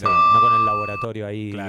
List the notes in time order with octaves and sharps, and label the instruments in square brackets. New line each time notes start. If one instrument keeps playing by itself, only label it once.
[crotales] D6